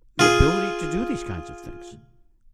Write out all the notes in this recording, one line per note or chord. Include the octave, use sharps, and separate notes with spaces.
F4 G#4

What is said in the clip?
the ability to do these kinds of things.